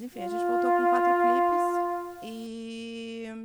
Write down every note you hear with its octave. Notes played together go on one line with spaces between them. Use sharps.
F4